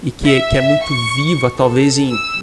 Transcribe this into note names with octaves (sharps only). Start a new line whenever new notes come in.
E5
C#6
A4
E6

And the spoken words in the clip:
e que é, que é muito viva, talvez em,